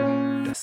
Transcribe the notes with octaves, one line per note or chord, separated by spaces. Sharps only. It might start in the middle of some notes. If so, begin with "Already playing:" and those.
Already playing: A#2 C#4